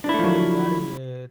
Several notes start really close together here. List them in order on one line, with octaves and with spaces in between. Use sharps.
D4 E4 A3 F3 F#3